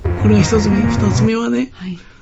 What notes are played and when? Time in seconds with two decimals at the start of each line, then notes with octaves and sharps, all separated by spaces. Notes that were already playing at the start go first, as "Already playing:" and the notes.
0.05 F2
0.20 G#2
0.39 D#3
0.54 F2
0.71 A#3
0.84 A#2
0.98 F#2
1.15 B2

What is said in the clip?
これが一つ目。二つ目はね、はい、